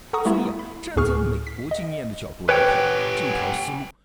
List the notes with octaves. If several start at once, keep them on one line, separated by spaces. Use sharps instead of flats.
A4 F#5 A#5 C#6 D#6
G3 A3 B3 E4 F4
B5
D2 A2 G#4 C#6 F6
B6
D#5
C#4 G4 B4 C#5 G5